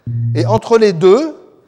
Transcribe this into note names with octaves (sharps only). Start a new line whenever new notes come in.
A#2